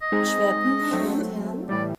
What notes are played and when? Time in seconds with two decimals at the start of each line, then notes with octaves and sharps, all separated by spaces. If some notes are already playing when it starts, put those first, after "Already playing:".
Already playing: D#5
0.12 G#3 C4 D#4 G#4
0.91 F#3 A3 C4
1.69 A2 E3 G3 D5